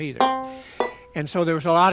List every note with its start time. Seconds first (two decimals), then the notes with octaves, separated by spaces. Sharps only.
0.20 C4
0.80 B4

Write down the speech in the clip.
either. And so there was a lot